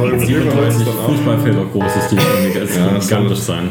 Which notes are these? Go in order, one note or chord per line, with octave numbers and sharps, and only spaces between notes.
E2
A#3 D4 C#5
A4
D3 D4
G#4 A4 B4 D#5 G#5 A5
B3 B4 D#6